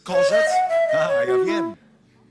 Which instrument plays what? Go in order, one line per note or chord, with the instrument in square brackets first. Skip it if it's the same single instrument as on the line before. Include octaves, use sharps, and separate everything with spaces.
[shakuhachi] C#5
D#5
F#5
E5
D#5
C#5
F#4
E4